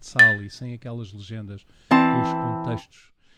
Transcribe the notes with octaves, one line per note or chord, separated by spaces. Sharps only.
A6
E3 C4 A5